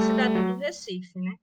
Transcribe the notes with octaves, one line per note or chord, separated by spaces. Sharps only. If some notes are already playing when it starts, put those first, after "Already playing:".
Already playing: G3 A3
F#3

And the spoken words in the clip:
cidade do Recife, né?